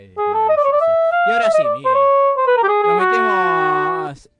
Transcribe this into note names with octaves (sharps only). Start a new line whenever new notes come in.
G#4
A4
D#5
D5
C#5
D5
E5
F5
E5
D#5
D5
C5
C#5
C5
B4
A#4
G4
G#4
G#4
F#4